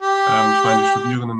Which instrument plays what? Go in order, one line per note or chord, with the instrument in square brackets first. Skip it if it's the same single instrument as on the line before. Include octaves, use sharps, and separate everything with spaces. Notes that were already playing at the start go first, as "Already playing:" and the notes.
[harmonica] G4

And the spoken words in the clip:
Ähm, ich meine, die Studierenden